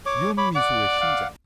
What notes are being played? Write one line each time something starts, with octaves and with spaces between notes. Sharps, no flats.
C#5 D6
C#5 B5 D6
D5 F#5
F5 F#5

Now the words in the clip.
기욤 미소의 신작